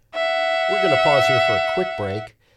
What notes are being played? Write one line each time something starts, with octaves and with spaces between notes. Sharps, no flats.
E5 F#5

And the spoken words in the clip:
We're going to pause here for a quick break.